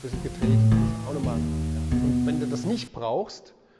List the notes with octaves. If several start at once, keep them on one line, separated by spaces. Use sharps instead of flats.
F3
A2
E3
D#2
B2